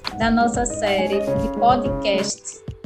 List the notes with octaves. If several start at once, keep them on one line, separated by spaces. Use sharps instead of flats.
G#2 F#5
G#3 C#4
G#2 D#5
F#5
G#3 C#4 G#5
D#5
C#3 C#5
G#3 C#4
C#3
G#3